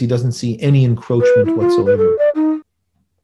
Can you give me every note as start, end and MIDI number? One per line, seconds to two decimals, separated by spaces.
1.21 1.43 71
1.45 1.57 64
1.60 1.81 65
1.86 1.97 71
1.98 2.17 69
2.19 2.30 74
2.35 2.51 63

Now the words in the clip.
he doesn't see any encroachment whatsoever.